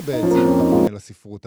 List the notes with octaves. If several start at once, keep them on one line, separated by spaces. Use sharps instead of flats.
D#4
F3 C#4
A#3
C4
F2 C#4
D#4
G#3 F4